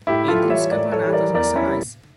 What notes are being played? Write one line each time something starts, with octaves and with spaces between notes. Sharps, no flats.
A2 E4 G4
F4 A4
E3 G3
C#5 E5
A2 A#4 D5
A4 C#5
E3 G3
A#4 D5
E2 A#4 D5
C#4 E4
G3